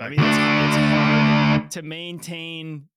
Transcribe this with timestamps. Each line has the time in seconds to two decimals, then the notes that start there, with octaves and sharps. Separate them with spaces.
0.18 D2 D4